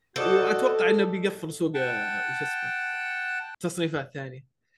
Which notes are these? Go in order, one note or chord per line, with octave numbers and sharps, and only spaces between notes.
F#4 A4 C5 D5 D#5
F#5 G5 A5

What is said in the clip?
وأتوقع إنه بيقفل سوق آه، وش اسمه تصنيفات ثانية.